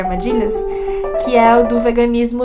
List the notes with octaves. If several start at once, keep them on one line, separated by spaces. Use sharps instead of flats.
F#5
G4
A4
A4
G4
G4
G4
D5
E5
D5
E5
D5
E5
D5
E5